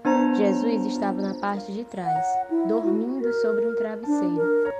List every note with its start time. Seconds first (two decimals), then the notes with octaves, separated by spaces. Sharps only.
0.05 B3 D4 C5 A#5
2.05 F#5
2.51 E4
2.85 F#4
3.21 A#4
4.07 D4
4.37 A#4